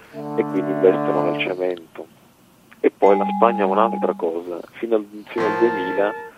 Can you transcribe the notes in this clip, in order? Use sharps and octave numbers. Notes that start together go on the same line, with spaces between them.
D3 A3
G3 G#5
A2 F3 A#4 A5